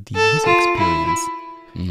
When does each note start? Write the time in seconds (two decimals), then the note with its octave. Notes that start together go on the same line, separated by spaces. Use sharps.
0.15 A4
0.46 F4
0.76 E4